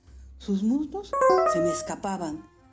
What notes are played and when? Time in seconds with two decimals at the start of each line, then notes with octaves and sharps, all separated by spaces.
1.13 C#5
1.21 C5
1.30 F#4
1.38 E5
1.46 D#5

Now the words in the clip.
Sus muslos se me escapaban